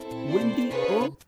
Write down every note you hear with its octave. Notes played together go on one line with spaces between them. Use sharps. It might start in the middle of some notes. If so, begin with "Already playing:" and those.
Already playing: C4 E4 A4
C5 D5
D4 F4 G#4 B4 C#5